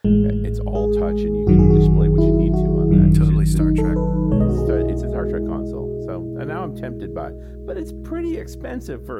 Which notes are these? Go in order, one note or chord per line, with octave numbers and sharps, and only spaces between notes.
A1 A2 G#3
G#4
G#1 F#2 D#3 F#3 F#4
G#4
F#4
E4
F#4
G#1 F#2 D#3 F#3
D#4
A4
B4
B1 B2 G#3 C#5
D#5
F#4
G#4
E4